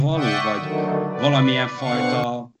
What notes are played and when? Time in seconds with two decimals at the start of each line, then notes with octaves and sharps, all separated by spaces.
0.14 D5 E5 F#5 G5 C#6 D#6
0.52 D3 D#3 F#3 A3
1.09 B4 D5
1.77 B2 D3 C4 F5 F#5 C#6